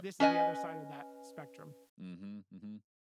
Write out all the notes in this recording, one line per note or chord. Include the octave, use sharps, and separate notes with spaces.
C#4 B4 D#5 G#5